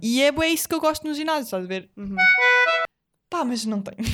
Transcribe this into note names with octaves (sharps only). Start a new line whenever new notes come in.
F#5
B4
E5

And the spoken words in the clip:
E é bem isso que eu gosto no ginásio, estás a ver? Uhum. Pá, mas não tenho.